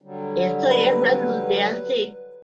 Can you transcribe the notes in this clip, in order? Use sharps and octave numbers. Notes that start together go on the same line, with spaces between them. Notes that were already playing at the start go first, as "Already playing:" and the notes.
D3 F#3 G3
B4